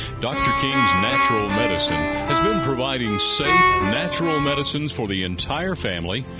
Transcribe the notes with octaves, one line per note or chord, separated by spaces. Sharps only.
C#4
C#4
C#4
D4
D4
E4
G#4
F#4
D4
C#4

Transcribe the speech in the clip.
Dr. King's Natural Medicine has been providing safe, natural medicines for the entire family